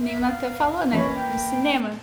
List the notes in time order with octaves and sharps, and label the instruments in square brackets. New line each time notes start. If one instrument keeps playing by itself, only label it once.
[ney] E5
F5
[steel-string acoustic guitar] A#3 B4 D#5 [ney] C#4
[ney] G5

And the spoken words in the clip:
nem o Nathan falou, né? No cinema.